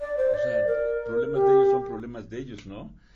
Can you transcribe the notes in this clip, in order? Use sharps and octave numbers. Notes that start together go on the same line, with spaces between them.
D5
C5
D5
A#4
G4